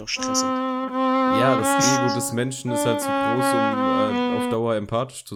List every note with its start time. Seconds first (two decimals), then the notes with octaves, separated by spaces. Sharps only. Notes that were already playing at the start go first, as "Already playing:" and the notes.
0.20 C4
0.91 C4
1.62 C#4
2.69 D4
3.05 C#4
3.41 C#4
3.76 C4
4.12 B3